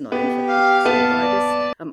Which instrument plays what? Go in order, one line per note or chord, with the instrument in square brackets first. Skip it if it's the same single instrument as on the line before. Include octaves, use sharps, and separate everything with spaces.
[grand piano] B3 [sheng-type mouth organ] G4
[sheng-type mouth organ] F5
[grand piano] B3 [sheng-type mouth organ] A5
[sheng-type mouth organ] D5